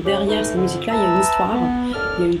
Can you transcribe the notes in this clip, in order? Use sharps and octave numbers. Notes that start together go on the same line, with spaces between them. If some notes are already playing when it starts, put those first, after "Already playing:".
C#3 G4
E3 A3 D#4
F2 D3
B4 E5 A5 A#5 E6
B3
D#2 D4 A4 D5 F6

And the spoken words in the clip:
derrière ces musiques-là, il y a une histoire, il y a une